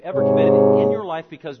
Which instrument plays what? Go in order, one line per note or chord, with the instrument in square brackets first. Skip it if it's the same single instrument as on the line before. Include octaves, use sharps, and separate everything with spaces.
[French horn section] G#2 C3 G#4 C#5